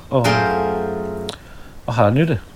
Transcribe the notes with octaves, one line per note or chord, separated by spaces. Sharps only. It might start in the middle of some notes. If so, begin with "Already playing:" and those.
F#2 A3 F4 G#4 C5 G5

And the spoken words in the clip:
Og, og har nytte.